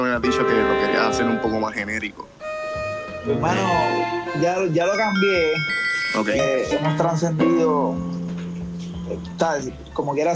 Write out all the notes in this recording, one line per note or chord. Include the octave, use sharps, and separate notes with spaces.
D3 G#3 C4 G4 A4
D#5
A#2
F4 A5
C5
G6
C#7
F6
C#7
C#7
B6
B6
C#7
D#5
D4
D#3
F2 C4 C#5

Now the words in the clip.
me habías dicho que lo querías hacer un poco más genérico. Hermano, eh, ya, ya lo cambié. Okay. Eh, hemos trascendido como quiera